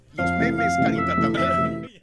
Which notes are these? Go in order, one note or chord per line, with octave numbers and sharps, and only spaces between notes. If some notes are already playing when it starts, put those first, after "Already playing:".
F2 F5
C3 E3 A3
F2 F5
C3 E3 A3
F2 E5
C3 E3 A3
F2 E5
C3 E3 A3